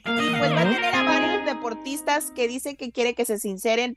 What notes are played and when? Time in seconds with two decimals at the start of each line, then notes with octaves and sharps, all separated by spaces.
0.06 A#3 F5
0.20 D#5
0.33 F5
0.56 A#4
0.65 C5
0.78 A#4
0.93 C4 G#4
1.08 D#4
1.22 D#4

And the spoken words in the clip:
y pues va a tener a varios deportistas que dice que quiere que se sinceren